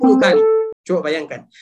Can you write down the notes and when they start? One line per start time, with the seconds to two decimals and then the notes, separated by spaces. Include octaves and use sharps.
0.03 C4
0.22 C5
0.33 A4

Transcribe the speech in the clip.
kali. Coba bayangkan.